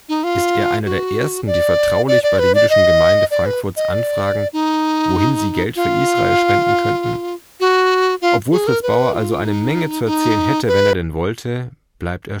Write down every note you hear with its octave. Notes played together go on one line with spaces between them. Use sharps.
D#4
F4
F#4
D5
D5
D5
B4
D5
D#5
D5
B4
D#5
D5
D#4
F4
F#4
F4
G#4
A#4
B4
F4
D#4
D#4
B4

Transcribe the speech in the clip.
ist er einer der ersten, die vertraulich bei der jüdischen Gemeinde Frankfurts anfragen, wohin sie Geld für Israel spenden könnten. Obwohl Fritz Bauer also eine Menge zu erzählen hätte, wenn er denn wollte, bleibt er